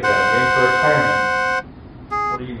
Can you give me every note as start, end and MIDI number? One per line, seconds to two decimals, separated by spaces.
0.03 1.59 72
0.03 1.59 78
2.11 2.35 68